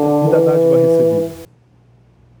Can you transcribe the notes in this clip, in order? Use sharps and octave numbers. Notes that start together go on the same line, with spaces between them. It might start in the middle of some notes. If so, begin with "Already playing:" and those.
Already playing: D3
E3